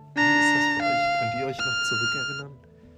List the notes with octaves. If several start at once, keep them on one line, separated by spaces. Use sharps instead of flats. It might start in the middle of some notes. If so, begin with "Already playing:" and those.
D4 A#5
F5
F6